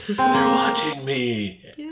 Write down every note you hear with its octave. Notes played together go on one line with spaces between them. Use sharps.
G#3 C4
A#3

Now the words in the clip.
They're watching me.